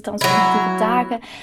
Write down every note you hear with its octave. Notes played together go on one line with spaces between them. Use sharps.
F#3 E4